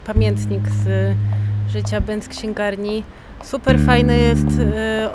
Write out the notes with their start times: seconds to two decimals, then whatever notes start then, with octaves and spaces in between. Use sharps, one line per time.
0.16 G#2
1.99 C4
3.69 D2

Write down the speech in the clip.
pamiętnik z życia Będ Księgarni. Super fajne jest e,